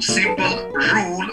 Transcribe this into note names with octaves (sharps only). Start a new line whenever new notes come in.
D#3 G3 A3 A#3 F4
D4 G#4 A4 B4 A5
C3 F3 B3 C4 D4
F#3 A#4 E5
G#4 B4
B2 D3 G#3 E4